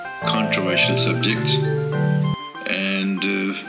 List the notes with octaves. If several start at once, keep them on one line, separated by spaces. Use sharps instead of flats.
A2 E3 A3 D5
F#5
E5
D5
C5
E5
B2 A3 D5
G4
E4
E4
E4
D3 A3 F#4
G4
A4
D3 F#3 A3 B4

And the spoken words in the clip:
controversial subjects and uh,